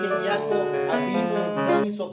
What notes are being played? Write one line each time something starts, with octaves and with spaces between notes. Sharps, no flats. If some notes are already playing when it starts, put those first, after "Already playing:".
Already playing: F#3
A3 D5
D3 G#4
G#3 F#4
C#3
B3
F3
G#3
C#3
F4